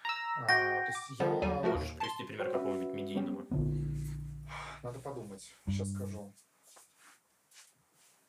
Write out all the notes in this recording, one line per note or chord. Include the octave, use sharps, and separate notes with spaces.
A#5 E6
F#4 G5 A#6
D6
D3 F3 G3 B3
D#2 F#3 G3 G#5
F3 A3 F#4 A#4
D#2
A5 C6
F#4 C5 C#5 G5
C#4 F#4 B4 E5
G3 B3 C#4 G4
A#1 D3 B3
G2